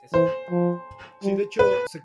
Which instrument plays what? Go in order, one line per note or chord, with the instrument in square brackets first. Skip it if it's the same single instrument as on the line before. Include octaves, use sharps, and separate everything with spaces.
[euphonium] E3 [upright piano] C5
[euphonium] F3
G3
[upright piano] B4